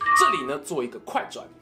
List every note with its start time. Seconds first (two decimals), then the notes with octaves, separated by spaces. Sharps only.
0.01 D6
0.06 A#6
0.11 C#6
0.17 D#6